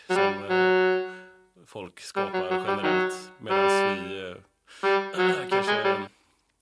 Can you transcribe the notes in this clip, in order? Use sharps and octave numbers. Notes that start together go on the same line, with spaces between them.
F#3
G3
F#3
G3
F#3
F#3
G3
D#3 F#3
G3
G3
F#3
G3
G#3
G3